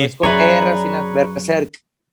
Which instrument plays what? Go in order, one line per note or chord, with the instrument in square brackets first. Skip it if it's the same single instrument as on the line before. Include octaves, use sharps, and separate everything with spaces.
[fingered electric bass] F#2 [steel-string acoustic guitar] G#4 D5 E5 [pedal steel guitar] B4 C#5 [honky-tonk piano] A#5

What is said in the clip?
es con R al final, Berserk.